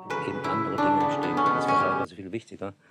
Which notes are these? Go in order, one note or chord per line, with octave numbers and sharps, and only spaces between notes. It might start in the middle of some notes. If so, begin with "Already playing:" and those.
Already playing: F#3
C#3 B4
C#3 E4
C#3 D4
B3
C#3
B3
C#4
B2 B3
C#4
G3